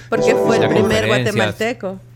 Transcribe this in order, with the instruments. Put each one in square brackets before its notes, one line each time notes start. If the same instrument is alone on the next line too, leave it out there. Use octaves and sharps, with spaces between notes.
[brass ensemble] A2 G3 B4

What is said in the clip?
porque Hizo- fue hizo el primer guatemalteco.